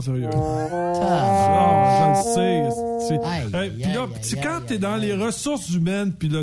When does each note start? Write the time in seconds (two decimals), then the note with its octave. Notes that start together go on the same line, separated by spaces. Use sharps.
0.18 D#3
0.69 F3
1.21 G3
2.24 A#3
2.75 A#3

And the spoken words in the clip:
sérieux. Ah, Tabarnak. je le sais. Aïe, Hey, puis là, aïe, tu sais, aïe, quand t'es dans aïe, les ressources humaines, puis là,